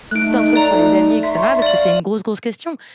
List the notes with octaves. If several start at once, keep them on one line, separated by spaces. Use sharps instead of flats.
A3 D#4 F#6 D7
D5 A#5
E5 C6 C#6
D5 F5 F#7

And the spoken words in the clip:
tout un truc sur les alliés, etc. Parce que c'est une grosse, grosse question.